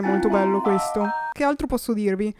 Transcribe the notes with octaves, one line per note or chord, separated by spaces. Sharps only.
C4 E4 F4 G5 G#5 A6
E5 A#5 C6
D#5 F5 F#5 A5 D6 E6
A#5 G6